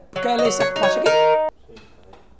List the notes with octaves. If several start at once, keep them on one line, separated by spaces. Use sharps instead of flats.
F#3
D#5
F#3
C#5
D#4
C#5
D#4 A#4